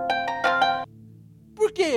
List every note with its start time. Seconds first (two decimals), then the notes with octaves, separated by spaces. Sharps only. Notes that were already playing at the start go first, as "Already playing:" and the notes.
Already playing: F3 C4 F4
0.10 G5
0.28 A#5
0.44 F3 C4 F4 F5
0.62 G5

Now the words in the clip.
Por quê?